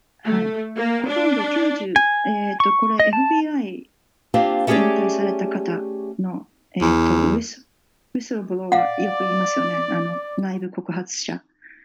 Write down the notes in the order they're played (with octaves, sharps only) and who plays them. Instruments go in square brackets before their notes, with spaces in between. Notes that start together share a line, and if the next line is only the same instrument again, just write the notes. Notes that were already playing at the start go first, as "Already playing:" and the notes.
[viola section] A3
A#3
D4
[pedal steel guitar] G#5
C#6
D#5
A5
[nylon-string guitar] A#3 C4 D4 F4 G4 C5
A3 C#4 G4 G#4 C#5 D5
[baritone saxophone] E2
[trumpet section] D5 [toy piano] F5 F#5